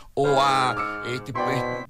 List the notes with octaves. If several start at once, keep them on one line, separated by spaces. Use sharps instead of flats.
G#2 G#4 B4 C5 F6
D6 E6 C#7
B2 E4 F#4 C5 D5 G5 C6 B6